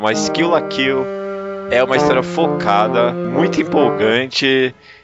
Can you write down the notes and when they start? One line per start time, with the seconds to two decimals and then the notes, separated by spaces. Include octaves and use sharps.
0.12 D#3 G#3
0.23 G3
0.34 F3
0.45 G3
1.94 D3 F3
2.40 D3
2.85 C3
3.31 G2
3.55 D#3
3.66 F3
3.76 D3 G3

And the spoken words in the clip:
mas Kill la Kill é uma história focada, muito empolgante